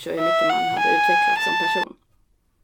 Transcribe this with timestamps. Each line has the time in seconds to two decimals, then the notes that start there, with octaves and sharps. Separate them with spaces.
0.19 E5
0.49 F#5
0.79 G#5
1.38 A5